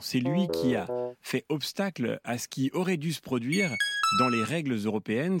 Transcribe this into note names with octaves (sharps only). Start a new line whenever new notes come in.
F3
E2
B2
C#7
G#6
E6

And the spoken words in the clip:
C'est lui qui a fait obstacle à ce qui aurait dû se produire dans les règles européennes.